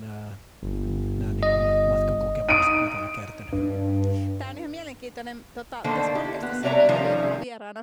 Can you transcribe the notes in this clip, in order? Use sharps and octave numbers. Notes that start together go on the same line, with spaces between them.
G1
D#5
D#4 D#6 D7 D#7
G2
D3 D#3 A#3 A4 C5
E4 G4
B3
C3 G3 C#5 D5 E5 A#5
C3 D#3 F3 G3 C#4